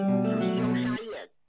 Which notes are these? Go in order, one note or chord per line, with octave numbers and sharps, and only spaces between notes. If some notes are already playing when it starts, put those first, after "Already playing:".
Already playing: G3
B2
A3
F#3
B2